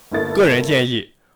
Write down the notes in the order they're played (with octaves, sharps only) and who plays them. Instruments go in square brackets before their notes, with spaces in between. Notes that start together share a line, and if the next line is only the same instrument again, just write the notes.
[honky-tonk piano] G1 A#3 E4 A4 A6